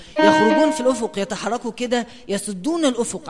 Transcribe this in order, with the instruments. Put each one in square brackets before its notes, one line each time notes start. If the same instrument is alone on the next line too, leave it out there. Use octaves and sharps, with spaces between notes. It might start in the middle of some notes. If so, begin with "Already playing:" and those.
[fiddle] D#4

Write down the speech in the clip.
يخرجون في الأفق يتحركوا كده يسدون الأفق.